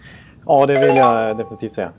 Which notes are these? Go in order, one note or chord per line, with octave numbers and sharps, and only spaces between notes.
E5
B4
G#5
G5
C#6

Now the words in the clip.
Ja, det vill jag definitivt säga.